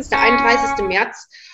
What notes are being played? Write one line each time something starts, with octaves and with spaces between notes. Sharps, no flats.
C#4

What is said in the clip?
ist der 31. März.